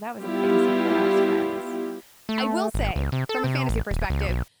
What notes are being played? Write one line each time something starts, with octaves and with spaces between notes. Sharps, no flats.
G3 B3 E4 F4 G4
A3
G#1
C#2
C3
A4
C3
A1
D#1
C#2
B1